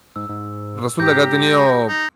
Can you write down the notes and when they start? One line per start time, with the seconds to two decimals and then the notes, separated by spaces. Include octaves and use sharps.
0.16 G#2 E6
0.29 G#2
1.00 G#2 G4 A#5 G6
1.87 D#4